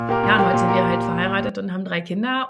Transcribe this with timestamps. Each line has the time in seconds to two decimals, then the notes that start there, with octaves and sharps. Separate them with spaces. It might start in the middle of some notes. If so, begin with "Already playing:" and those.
Already playing: A#2
0.09 A#3 G4 A#4
0.23 A#2
0.39 A#3 G4 A#4
0.53 A#2
0.68 G4 A#4